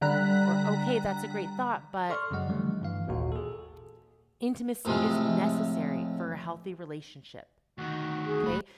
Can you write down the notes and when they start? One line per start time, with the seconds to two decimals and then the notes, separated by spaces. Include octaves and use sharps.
0.01 D3 G3 A#5 F#6 B6
2.09 A4 D5 C6 C#6 F6
2.31 F#2 C#3 F#3 G#3 D#5 F#5
2.48 D3 E3 F3 G3 A3
2.81 G2 E3 F5
3.07 G#1 D#2 A#2 F#4
3.32 G#4 A4
4.85 A2 C3 F3 G#3
7.78 D2 D#3 F#4
8.26 G#4
8.44 E1 G#3 A3 B5